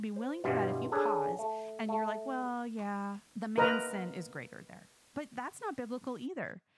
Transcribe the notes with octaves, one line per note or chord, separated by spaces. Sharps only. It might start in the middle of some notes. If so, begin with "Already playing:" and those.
C5
G2 B2 E3 G3 B3 F4
C#4 D4 G#4 A4 B4
A3
A3
A#4 B4 D#5 A#5